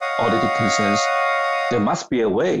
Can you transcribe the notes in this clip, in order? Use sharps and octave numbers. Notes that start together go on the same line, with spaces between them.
C#5 D#5 F5 F#5 D#6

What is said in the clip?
auditing concerns. There must be a way.